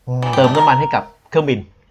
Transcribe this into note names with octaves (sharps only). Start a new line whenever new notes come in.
E3
G4
A3
A#4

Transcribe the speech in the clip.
เติมน้ำมันให้กับเครื่องบิน